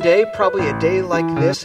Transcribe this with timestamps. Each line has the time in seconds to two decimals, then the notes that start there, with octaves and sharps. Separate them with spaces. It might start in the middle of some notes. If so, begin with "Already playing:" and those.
0.01 E5
0.41 B4
0.59 A1
1.13 E3
1.36 C#3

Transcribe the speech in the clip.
day, probably a day like this,